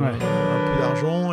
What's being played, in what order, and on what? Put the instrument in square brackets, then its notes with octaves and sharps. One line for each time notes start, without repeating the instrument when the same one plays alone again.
[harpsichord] D3 F#3 D#6 [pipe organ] D#3 C#5 [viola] D4 A#4 [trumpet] B4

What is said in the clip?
euh, un peu d'argent.